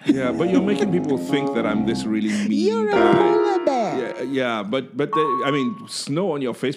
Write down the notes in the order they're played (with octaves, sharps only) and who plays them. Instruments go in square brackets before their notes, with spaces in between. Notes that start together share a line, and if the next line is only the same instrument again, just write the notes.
[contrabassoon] D#1
E2
A#2
E2
C#3
G#1
F2
C#3
A#1
C2
C2
[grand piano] E4 F4 G4 A#4
[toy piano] A#5 C#6